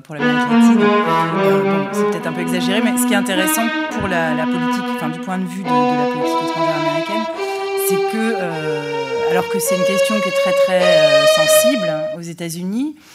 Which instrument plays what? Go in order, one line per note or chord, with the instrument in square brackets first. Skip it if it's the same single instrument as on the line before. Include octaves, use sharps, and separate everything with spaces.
[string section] B3
A#3
G#3
E3
G3
G3
G#3
B3
D#4
B3
B3
E4
G4
A#4
C#5
D#5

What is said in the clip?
pour l'Amérique latine. Euh, bon, c'est peut-être un peu exagéré, mais ce qui est intéressant pour la, politique, enfin du point de vue de, la politique étrangère américaine, c'est que, alors que c'est une question qui est très très sensible aux États-Unis,